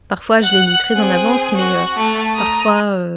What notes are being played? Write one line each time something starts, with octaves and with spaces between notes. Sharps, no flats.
F#5 F#6
C4 G#4
F#4
A3
A#5 D#6